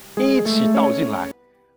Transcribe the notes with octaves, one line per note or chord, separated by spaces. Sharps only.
G#3 G#4
A3 A4
C#4 C#5